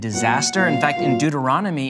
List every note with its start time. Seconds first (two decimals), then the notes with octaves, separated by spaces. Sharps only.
0.13 A#2 F#3 B3 F4 F#5
0.54 A#2 F#3 B3 F4 F5
0.96 A#2 F#3 B3 F4